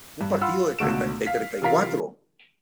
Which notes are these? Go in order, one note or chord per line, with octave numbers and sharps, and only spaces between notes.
G2
F4 F#5 B5 C6 E6
C#2 B2 D3 A3 D7 E7
F5 B6
C3 E3 F4 A#4 F5 B6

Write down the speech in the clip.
un partido de, 30, de 34.